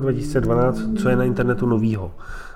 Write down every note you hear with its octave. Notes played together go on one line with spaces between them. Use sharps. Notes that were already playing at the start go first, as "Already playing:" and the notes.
Already playing: D3
E3
A3
G3
A3